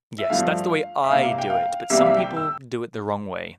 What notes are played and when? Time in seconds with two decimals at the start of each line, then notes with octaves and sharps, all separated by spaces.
0.18 E5
0.30 G2 F3 A3 F5
1.04 E5
1.10 C2 C3 G3 A#3 F5
1.38 G5
1.50 F5
1.90 C2 C3 G3 A#3 E5
1.99 F5
2.06 E5
2.17 G5
2.36 E6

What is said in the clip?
Yes, that's the way I do it, but some people do it the wrong way.